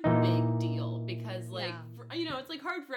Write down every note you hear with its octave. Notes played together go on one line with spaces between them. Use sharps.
A#2 E3 D#4